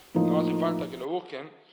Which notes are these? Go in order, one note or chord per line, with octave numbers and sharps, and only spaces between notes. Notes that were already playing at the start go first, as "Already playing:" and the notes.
A2 F3 A#3 D#4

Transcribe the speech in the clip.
no hace falta que lo busquen,